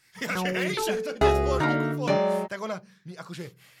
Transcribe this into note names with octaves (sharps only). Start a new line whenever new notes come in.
F#3
A4
C#2 F#4 G#4 E5
D3 A#3 D#4
F#3 G#3 D5 G5